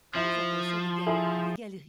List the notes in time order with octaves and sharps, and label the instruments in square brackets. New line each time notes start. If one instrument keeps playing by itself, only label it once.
[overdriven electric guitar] F3 [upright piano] E4
[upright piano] E4 G#4